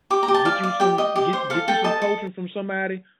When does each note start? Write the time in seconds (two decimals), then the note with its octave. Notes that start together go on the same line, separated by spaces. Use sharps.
0.10 G4 D6
0.23 A#5
0.28 G4
0.34 A5
0.45 D5 F5
0.63 D5
0.80 G4 G5
0.98 D#5
1.16 G4
1.33 C5
1.50 A4 F5
1.68 A4 G5
1.84 D#5 A5
2.02 A4